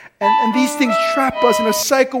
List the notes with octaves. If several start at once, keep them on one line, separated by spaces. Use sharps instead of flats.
A5 B5
D4
E5
D#5 B5